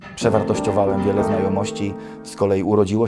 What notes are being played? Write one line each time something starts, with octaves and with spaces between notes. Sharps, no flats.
F2 C3 D#3 A3
G3 D4 G4 A#4
C3 G3 A#3
D#3 A3 D#4 G4 A#4